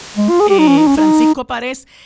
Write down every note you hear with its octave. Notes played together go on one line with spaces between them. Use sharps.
G#3
F4
G#4
G4
D#4
C#4
D#4
C#4
D#4